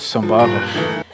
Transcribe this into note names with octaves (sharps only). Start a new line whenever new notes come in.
F3
G2 A#2 D7
F#6
D#3 E3 A3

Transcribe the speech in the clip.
som varer.